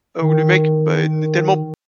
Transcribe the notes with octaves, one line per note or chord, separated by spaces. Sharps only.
D#3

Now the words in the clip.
euh, où le mec bah, n'est tellement